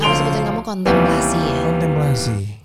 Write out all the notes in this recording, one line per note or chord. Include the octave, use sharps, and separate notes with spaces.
B1 F3 C6 D7 F7 G7
D#2 C3 E3 G3 B3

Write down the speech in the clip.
apa sebutan kamu kontemplasi ya Kontemplasi.